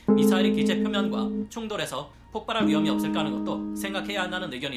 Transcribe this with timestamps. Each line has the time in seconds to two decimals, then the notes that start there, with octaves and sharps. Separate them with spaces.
0.08 G#3 C4 A4
2.60 G#3 D#4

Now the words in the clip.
미사일이 기체 표면과 충돌해서 폭발할 위험이 없을까 하는 것도 생각해야 한다는 의견이